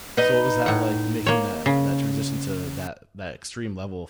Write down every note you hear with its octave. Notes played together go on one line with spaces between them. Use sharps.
D#4 B4 D#5
A2 F#5
A#3 C#5
C#3